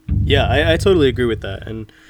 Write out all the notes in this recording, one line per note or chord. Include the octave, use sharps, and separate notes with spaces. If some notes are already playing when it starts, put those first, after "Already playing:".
G#1 D2 G2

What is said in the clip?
Yeah, I, I totally agree with that, and